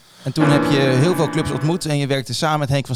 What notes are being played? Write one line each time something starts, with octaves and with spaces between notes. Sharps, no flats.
E2 A#2 E3 C#4 D4